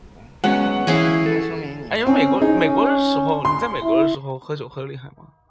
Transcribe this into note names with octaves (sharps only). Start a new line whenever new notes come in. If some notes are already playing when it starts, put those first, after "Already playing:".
F#3 G#3 B3 C#4 F#5
E3 C#4 E4 G#4 F5
A4
C4 C#4
C#4 D#4 G#4
C6
E4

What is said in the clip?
嗯对，那那说明你哎，有美国美国的时候，你在美国的时候喝酒喝的厉害吗？